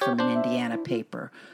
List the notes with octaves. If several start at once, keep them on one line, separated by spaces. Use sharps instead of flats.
G4 C#5
D4 C5
E5
E4
F4